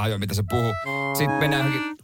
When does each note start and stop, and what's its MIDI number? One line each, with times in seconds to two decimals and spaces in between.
0.50 0.86 76
0.86 1.62 49
0.86 1.13 84
1.27 1.91 63
1.27 1.59 80
1.59 1.87 62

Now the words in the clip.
hajoa, mitä se puhuu. Sitten mennään johonkin